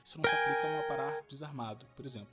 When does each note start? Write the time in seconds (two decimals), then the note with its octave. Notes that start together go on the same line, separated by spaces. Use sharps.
0.24 A#4 G5 G#5